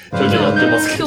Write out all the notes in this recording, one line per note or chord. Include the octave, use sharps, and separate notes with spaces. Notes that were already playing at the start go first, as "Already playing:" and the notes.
G#2 C#3 G3 B4 C5 F5
D#4 G6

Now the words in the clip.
ちょいちょいやってますけど。